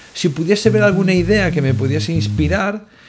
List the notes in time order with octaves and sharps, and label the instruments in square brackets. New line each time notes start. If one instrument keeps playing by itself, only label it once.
[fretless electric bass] B2
E3
A1
F3
G#2
G#2
E2